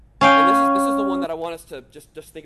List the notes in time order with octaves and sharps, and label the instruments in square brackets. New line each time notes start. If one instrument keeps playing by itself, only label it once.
[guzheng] C#4 F5 G5